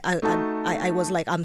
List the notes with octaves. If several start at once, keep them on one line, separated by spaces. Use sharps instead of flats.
A3 D#4 F#4 A5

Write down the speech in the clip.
I i i I was like i'm